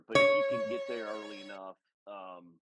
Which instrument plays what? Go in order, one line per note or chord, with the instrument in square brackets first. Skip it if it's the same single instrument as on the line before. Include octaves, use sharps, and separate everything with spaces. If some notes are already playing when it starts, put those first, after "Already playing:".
[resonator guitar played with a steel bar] C#5